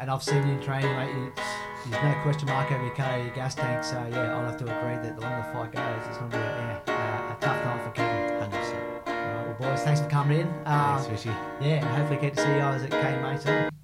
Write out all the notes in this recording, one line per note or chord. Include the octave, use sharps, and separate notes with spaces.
B2 F#3 D4 G#4 B4
B2 F#3 D4 G#4 B4
B2 G#3 B3
B2 G#3 B3
B2 G#3 B3
B2 G#3 B3
D#3 A#3 D#4
D#3 A#3 D#4
D#3 A#3 D#4
D#3 A#3 D#4
A#2 G#3 D4 F#4
A#2 G#3 D4 F#4
A#2 G#3 D4 F#4
A#2 G#3 D4 F#4
B2 A#3 D4 F4
B2 A#3 D4 F4
B2 A#3 D4 F4
B2 A#3 D4 F4
D#3 A#3 D4 F#4
D#3 A#3 D4 F#4
D#3 A#3 D4 F#4
D#3 A#3 D4 F#4
A#3 D#4 G#4 B4
A#3 D#4 G#4 B4
A#3 D#4 G#4 B4